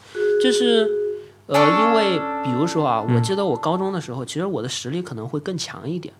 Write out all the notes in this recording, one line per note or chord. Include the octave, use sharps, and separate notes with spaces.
F#4 G#4
C#4 D4 A4 C#6